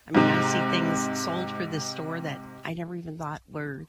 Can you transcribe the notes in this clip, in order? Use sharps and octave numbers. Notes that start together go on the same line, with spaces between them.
G#2 C3 D#4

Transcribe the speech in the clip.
I mean, I see things sold for this store that I never even thought were